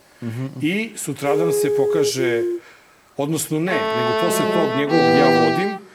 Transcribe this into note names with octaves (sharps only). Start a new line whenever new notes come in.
G#4
F4
A3
F3 F#3 G#3
E3 B3 G4